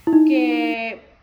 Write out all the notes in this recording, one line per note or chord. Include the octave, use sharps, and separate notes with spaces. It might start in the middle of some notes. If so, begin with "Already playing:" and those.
E4
D#4